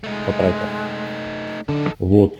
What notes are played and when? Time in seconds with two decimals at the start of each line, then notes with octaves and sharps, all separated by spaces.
0.04 G#3 A3 D#4
1.69 D3 D4 D#4 A4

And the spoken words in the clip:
потратил. Вот.